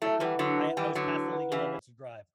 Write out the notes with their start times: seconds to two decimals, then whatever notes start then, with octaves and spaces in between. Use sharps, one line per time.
0.02 F#3 A3 E4
0.20 E3 G3 B4 F#5
0.39 D3 F#3 E4
0.58 B4 F#5
0.76 E3 G3 E4
0.95 D3 F#3 B4 F#5
1.14 E4
1.33 B4 F#5
1.51 C#3 E3 G4